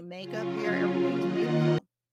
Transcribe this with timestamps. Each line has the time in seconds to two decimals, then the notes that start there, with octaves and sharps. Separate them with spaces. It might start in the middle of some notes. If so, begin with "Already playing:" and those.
0.18 C#3 F#3 C#4 F4
1.14 D#3 A#3 F4 D#5 F#5